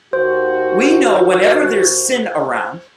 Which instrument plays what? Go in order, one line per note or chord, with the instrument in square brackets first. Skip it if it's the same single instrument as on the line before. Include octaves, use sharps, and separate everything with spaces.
[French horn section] D#2 F#4 [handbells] C5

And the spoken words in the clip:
We know whenever there's sin around,